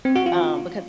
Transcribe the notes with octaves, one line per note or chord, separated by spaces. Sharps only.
C4
F#4
F4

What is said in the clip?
mm-hmm. Um, because